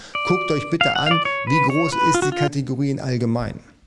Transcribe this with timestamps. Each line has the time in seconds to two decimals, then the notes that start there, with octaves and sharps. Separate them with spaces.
0.15 D5
0.81 F5
0.96 F#5
1.06 F5
1.11 D5
1.25 C#5
1.47 B4
1.70 C#5
1.92 B4
2.14 F4
2.22 F#4
2.32 F4